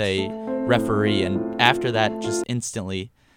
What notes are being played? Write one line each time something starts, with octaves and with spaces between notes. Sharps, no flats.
A3
C4
A2
F4
A2
F4
A3
F4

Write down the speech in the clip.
a referee, and after that, just instantly,